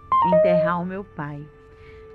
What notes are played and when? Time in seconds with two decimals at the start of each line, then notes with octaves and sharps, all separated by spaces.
0.12 C6
0.22 A#5
0.32 D#5